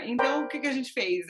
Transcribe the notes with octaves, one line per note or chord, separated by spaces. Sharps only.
A#4 C5 D5 G5 A#5 B5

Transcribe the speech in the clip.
É. Então, o que, que a gente fez?